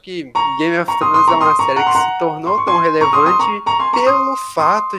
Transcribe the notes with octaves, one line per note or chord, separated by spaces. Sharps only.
A#5 C#6
A#5 C#6
C6 D#6
C6 D#6
A#5 C#6
C6 D#6
A#5 C#6
F#5 A#5
C6
F#5 A#5
C6
C#6
G#5 C6
A#5 C#6
C6 D#6
C6 D#6
A#5 C#6
A#5 C#6
G#5 C6
A#5 C#6
C6 D#6
C6 D#6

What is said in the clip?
que Game of Thrones é uma série que se tornou tão relevante pelo fato